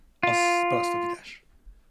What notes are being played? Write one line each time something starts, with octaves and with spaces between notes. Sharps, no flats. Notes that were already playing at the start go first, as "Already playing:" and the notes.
F4